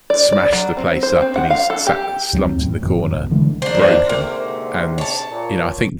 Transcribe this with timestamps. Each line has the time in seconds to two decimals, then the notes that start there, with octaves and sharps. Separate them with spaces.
0.10 D5
0.32 D5
0.52 F#3
0.77 C4
1.03 C5
1.22 C4
1.36 F#5
1.50 F5
1.70 A4
1.87 G4
2.33 D#2 F#3 A3 C4
2.58 F#2 A2
2.81 F1 F2 A2 D#3
2.99 F#2
3.15 B1
3.31 D3 E3 G#3 A3
3.62 G#2 A#3 D4 C5
4.09 D2 G#2 C3 A#3
4.98 C#5 A5
5.30 A#2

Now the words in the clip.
smashed the place up and he's sat slumped in the corner broken. And you know i think